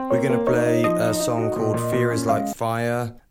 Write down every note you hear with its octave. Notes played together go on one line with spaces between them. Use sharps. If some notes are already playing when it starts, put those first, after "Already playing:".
Already playing: C4
A#3 C#5
A#3
D#4 C#5
D#4
F3 D#5
D#4
D#4
F#4
A#2
A#2
A#2
C#4
G#3 F5